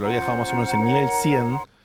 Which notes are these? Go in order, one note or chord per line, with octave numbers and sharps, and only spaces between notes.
C#4 F4 C5 F#5 A#5
D#4 A#4 C#5
C6